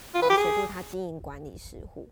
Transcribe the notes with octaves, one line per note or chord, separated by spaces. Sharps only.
F4
B4
G4
G#4